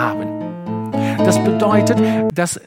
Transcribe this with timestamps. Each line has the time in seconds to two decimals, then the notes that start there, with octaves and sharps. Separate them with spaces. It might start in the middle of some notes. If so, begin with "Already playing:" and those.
Already playing: D#4
0.14 A2
0.41 F3
0.66 A2
0.92 A2 C#4
1.18 A2 D#4
1.35 F#4
1.44 A3 F4
1.70 A2 D#4
1.96 A3 A#3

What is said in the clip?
haben. Das bedeutet, dass